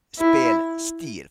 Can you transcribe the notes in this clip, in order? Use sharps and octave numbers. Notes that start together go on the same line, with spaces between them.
E4